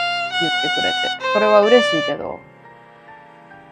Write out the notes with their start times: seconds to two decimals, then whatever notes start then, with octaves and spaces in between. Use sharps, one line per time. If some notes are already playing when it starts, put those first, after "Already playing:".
Already playing: F5
0.33 F#5
1.21 C5
1.65 D5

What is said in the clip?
言ってくれて。それは嬉しいけど、